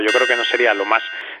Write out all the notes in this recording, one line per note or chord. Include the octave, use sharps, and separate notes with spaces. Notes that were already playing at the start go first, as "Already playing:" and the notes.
F#6 G6 A#6 C7 E7 F7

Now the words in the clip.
Yo creo que no sería lo más,